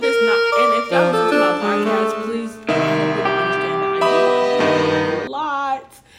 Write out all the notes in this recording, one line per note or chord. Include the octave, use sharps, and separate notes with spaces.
A#4
D5
F3
A4
D4
G#3
A3
C2 D#3 E5
G4
B3 D#5 E5 B5 D#6
G2 D#3